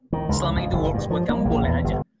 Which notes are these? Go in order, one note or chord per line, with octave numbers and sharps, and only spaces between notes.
D#3
C#2
F2
F#1
G2
F3
A#3
A#1
E2
G1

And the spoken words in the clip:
Selama itu works buat kamu boleh aja.